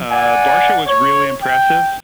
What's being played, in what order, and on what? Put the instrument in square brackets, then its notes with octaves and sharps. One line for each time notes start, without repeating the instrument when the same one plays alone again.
[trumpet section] D5 F#5 G#5
C#5
G5